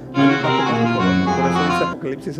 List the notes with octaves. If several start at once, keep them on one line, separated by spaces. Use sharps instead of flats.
C#3 C#4 F4
F#4
C3 C4 A#4
G#4
F#4
A#2 A#3 G#4
F4
F#2 F#3 F#4
F2 F3 G#4
G#4
F#4
F4